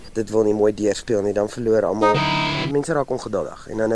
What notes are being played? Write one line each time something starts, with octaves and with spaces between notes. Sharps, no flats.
D#4
D3 D#4 E4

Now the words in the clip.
dit wil nie mooi deurspeel nie, dan verloor almal uh, mense raak ongeduldig en dan